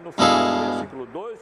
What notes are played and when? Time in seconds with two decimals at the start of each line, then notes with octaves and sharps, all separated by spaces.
0.18 G2 B2 G#3 E4 A4 F5